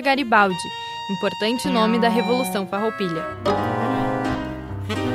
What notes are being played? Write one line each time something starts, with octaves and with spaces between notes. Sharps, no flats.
A#5
F#3
G5
C#5 E5
G#2 D4 F4 G4 G#4 B4 G#5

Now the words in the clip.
Garibaldi, importante nome da Revolução Farroupilha.